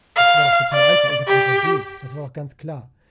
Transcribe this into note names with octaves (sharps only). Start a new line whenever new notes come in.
F5
D5
G4